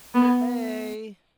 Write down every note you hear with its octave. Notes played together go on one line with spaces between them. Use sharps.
B3